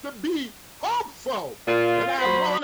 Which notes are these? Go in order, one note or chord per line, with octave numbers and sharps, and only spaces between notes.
A#2 F4
F#3 C5 B5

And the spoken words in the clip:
to be hopeful and I want